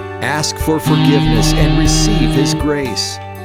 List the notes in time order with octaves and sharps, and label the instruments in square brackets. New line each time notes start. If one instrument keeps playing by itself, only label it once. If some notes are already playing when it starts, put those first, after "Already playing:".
[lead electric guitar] D#3 [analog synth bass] C4
[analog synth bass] D1